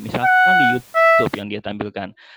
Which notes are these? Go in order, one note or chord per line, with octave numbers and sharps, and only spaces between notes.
F#5
E5